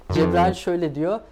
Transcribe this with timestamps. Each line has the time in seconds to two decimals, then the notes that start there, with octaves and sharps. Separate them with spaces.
0.10 F#2
0.16 F3
0.22 F2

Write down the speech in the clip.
Cebrail şöyle diyor.